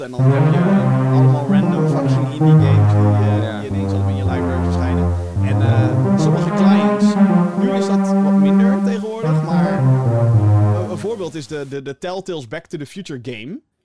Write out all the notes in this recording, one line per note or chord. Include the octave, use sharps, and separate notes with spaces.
C3
C#3
D#3
F3
G3
C3
G3
F3
D#3
C#3
C3
D#3
G#2
G2
F2
G2
G#2
A#2
G#2
C3
G3
D#3
F3
G#3
G3
G#3
G#3
G3
F3
G3
D#3
F3
G3
C3
A#2
G#2